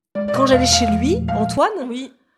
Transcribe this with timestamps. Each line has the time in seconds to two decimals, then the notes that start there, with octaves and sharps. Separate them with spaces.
0.15 G#3 D5
0.28 D5
0.34 B2 D#5
0.52 E2 F5
0.72 A3 F5
0.91 F3
1.10 A#2
1.28 G#3 F5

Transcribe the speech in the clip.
quand j'allais chez lui, Antoine, Oui.